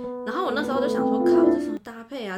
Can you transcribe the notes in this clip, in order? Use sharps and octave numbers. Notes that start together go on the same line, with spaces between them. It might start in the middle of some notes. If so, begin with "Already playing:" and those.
Already playing: B3
A3
B3
B3
A3
C4
F4
E4
D4